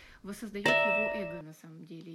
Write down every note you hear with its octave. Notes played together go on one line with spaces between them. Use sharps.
D5 E5 A#5 E7